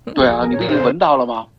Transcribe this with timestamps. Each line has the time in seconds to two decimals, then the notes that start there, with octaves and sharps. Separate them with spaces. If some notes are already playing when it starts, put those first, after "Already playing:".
0.19 F3 G#4
0.30 G#4
0.41 A#4
0.52 G#2 C#5
0.61 A#2
0.69 C3 C5
0.77 C#3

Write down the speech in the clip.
对啊，你不已经闻到了吗？